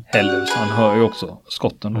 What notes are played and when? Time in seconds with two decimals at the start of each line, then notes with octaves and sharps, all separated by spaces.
0.13 C#4 F#4 D5 F#5
0.30 G4
0.48 G#4 B4 G#5